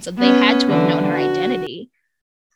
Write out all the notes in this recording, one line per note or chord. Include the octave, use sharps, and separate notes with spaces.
B3 C#4
D3 E3
F#4